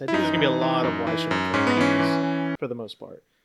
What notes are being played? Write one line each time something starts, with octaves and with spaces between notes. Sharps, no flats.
E4
F#2 D#4
E3
E3
F#2
E3
F#2
G#2 C#4
B3
E3 C#4
E3
E3